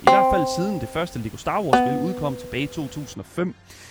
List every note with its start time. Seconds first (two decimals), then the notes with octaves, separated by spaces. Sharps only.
0.07 C4
1.73 B3